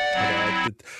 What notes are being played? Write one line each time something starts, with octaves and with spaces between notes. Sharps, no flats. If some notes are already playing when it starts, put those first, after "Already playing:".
Already playing: D5 F#5
F#3 C4 E4